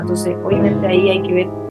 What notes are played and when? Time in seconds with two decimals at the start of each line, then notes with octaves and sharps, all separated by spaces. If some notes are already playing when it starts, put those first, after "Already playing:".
Already playing: G#2 F3 G#3
0.51 G#2 E3 G#3 G#4
0.95 G4